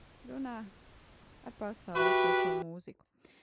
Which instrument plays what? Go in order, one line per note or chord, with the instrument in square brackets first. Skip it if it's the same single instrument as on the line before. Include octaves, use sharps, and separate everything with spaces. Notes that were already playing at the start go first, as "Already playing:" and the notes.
[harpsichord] F#4 [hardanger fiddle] G4 E5 [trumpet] B4